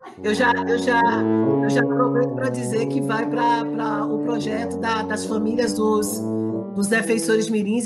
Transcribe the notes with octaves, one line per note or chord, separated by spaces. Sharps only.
F#2
A2
C#3
C#3
B2
C#3
D3
F#2
F#2
G2
A2
G3
E3